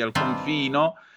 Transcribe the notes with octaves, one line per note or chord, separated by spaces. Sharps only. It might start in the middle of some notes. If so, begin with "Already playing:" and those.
D#3 G3 B3 C4 D4 F4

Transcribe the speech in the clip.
al confino,